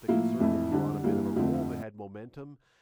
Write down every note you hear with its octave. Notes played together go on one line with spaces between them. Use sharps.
A2 F3 A#3 E4
F2 E3 A3 E4
D3 G3 D4
G2 E3 G3 A#3
F2 D3 F3 A3 C4